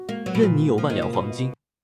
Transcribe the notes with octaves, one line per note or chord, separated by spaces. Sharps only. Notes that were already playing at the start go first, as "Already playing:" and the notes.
Already playing: F#4
G#3 A#3
F#3 B3
B2
A#2 F4
G#3
F3 A#3
D#3
F4
C#3
B2 B4
D#5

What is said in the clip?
：“任你有万两黄金，